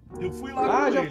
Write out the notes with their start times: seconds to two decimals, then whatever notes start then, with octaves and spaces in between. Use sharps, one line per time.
0.10 D#2 F#4
0.57 C4 D4 E4 G4 G#4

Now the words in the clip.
Eu fui lá Ah, com já ele.